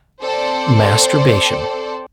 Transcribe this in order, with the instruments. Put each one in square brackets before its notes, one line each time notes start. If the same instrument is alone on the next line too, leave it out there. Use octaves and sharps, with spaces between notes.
[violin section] C4 A4 C5 D5